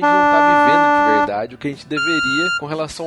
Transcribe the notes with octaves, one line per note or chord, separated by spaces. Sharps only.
D4
F6